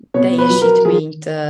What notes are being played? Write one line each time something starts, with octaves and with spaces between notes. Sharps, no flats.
B2 C#5
B4
F#3
A#4
F3 G#4